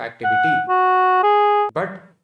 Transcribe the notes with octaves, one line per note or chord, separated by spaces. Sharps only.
F#5
F#4
G#4